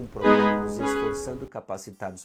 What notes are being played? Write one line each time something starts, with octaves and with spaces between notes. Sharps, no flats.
G#3 B3 D#4 G#4 B4
C#4 G#4 B4